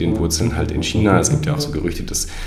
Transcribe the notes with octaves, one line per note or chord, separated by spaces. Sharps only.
A2
A#2
A2
E2
F2
A#2
D3
D3
D3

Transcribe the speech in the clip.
den Wurzeln halt in China. Es gibt ja auch so Gerüchte, dass